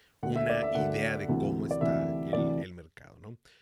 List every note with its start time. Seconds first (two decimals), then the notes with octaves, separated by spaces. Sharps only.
0.23 D2 D3 F#5
0.36 E5
0.50 D5
0.63 E5
0.75 D2 D3 F#5
1.28 D2 C3 E3
1.71 D5
1.81 D2 C3 E3 E5
2.33 D2 C3 E3 D5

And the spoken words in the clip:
una idea de cómo está el, mercado, ¿no?